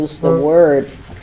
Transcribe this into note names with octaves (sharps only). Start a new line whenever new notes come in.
E3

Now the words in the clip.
used the word,